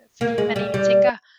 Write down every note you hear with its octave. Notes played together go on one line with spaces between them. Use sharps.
A#3
G#3
G3
G3